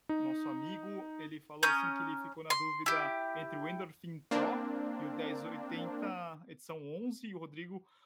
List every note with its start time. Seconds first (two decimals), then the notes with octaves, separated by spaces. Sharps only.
0.09 D#4
1.63 C#4 A#5 D#6 G6
2.50 C6
2.86 E4 G4
4.31 A#3 C4 D4